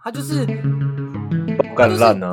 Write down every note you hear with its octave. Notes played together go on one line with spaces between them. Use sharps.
C#3
C#3
A3
C#3
C#3
C#3
G#2
E3
A3
A3
G#2